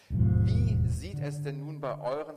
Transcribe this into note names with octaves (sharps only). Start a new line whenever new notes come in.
E1 D#2 G#2 F3
D3